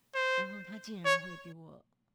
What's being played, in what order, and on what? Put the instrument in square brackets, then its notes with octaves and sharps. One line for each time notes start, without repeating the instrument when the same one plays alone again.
[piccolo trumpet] C5
C#5